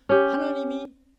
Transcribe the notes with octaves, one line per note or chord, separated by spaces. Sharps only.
C#4 G4